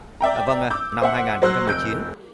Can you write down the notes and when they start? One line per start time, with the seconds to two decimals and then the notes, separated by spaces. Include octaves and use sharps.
0.21 D5 E5 G5 A#5
0.70 D6 E6 G6
1.02 C5 E5 F#5
1.42 F#3 C5 E6 F#6
1.66 F1 E6 G6 D7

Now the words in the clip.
À, vâng, năm 2019,